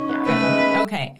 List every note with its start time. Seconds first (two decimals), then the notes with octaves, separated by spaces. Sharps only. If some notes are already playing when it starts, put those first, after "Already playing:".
Already playing: C#4 D#4
0.09 B3
0.26 A3 B4
0.43 G#3
0.59 B3